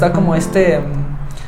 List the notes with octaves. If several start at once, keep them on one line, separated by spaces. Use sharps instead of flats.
A2 E3
F3 A3 C4
A2